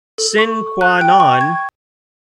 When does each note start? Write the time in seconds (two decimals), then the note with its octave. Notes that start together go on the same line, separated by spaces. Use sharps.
0.18 A4
0.38 C#6
0.81 F#6
1.01 G5
1.20 C#6
1.41 G#6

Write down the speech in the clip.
sine qua non